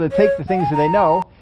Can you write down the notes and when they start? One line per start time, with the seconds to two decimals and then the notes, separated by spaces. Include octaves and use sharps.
0.12 C#5
0.49 F#5
0.60 G#5
0.73 A#5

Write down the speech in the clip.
to take the things that they know